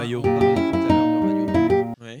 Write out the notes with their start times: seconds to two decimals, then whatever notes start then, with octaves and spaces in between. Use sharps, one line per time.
0.24 A#2 G4
0.41 G4
0.56 C#4 E4
0.73 E4
0.89 A#2 D#4
1.22 G3
1.48 D#4
1.54 A#2 E4
1.70 G4